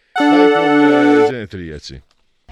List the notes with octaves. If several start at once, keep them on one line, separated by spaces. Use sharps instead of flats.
D4 A4 F#5